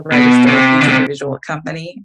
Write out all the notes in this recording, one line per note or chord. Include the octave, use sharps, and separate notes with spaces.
B2
C3
D3
C3